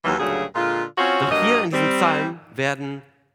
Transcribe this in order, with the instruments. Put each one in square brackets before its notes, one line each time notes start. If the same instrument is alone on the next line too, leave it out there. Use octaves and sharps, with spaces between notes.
[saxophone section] D#2 E3 F#3
D2 G2 A#2 C#3 F#3 G#4
A#2 D3 G#3 F4
C4 C#4 F4 F#4 C#5
G2 F#3 A#3 D#5
G3 C4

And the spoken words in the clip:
Doch hier in diesem Psalm werden